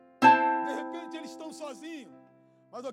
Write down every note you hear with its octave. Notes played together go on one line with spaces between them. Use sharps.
C4 E4 C5 A5